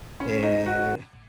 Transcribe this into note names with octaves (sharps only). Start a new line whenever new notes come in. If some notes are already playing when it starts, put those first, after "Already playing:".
C#4
D#4
F#4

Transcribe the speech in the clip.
eh,